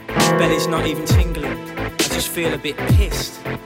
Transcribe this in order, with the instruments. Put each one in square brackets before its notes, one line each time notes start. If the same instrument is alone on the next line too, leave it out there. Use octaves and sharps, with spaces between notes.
[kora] E3 A#3 F#4 C5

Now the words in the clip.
Belly's not even tingling. I just feel a bit pissed.